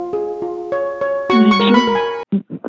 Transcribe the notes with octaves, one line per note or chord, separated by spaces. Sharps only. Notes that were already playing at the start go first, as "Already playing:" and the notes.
Already playing: F4
G#4
F4
C#5
C#5
F#4 C#6
C#6
A#4
B5
A#4
G#5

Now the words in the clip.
I know. Just,